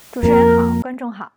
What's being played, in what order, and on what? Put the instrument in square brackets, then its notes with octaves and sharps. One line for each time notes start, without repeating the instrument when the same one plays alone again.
[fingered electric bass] F2 A#3 [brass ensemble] A#4